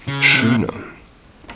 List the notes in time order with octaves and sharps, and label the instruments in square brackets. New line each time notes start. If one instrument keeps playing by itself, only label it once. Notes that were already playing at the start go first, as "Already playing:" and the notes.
[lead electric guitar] C#3
C3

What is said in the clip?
Schöne.